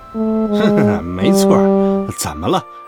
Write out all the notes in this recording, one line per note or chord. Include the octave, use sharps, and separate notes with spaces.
A3
G#3
G3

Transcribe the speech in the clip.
呵呵，没错，怎么了？